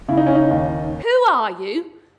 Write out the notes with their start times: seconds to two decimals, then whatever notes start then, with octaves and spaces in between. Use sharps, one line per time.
0.08 C#3 E4
0.18 D#4
0.27 C#4
0.35 D#4
0.51 D#2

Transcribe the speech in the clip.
Who are you